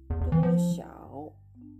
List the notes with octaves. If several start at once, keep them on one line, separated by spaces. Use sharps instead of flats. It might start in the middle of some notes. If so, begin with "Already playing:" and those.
E2
E2
E3
F3